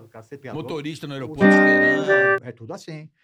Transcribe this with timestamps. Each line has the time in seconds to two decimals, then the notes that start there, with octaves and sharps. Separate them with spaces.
1.41 G3 C4 D4 D#5
2.06 G4 D5